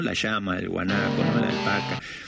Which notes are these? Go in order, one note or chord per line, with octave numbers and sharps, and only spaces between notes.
C#3 G3 G#3 A#3 C4
C3 A5